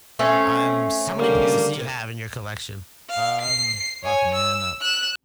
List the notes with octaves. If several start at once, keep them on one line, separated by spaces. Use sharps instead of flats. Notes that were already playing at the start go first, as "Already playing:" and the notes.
A3 C4 C#4
D3 G3 A#3
F5
C7
C#5 G#5
E6
F#6 E7